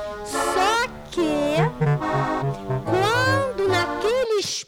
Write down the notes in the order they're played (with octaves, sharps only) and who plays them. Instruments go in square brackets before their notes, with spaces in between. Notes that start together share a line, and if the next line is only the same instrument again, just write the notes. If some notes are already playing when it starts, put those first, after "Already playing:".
Already playing: [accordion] G#3
C#4 F4 A4 D5
D2
D3 F#3 A3
[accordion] B2 [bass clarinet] D#3
[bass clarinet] D#3
D3
[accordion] G#3 C4 D#4 F#4
[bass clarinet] C#3
[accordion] G2 [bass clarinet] C#3
[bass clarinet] C3
[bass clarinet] A2 [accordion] E3 A3
[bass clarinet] A#2
A2
[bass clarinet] G#2 [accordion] G3
[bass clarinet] G#2 [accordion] A#3 D4 F4
[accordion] G#3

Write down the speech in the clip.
Só que quando naqueles